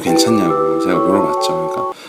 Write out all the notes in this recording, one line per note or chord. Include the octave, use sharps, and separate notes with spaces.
E4 G4 B4 G5
D6
E4 G4 B4 E6
E6
F#4 A4 C#5 C#6
A5
F#4 A4 C#5 G5
C#6